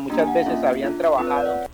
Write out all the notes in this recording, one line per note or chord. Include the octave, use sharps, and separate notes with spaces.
A#3 D4 G4 A#5
G#5
F#5
F5
A#3 C#4 F4 A4 E5
D4 F4 A4
C4 F4 A4 B4
C#5
D5
F#5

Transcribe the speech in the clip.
Muchas veces habían trabajado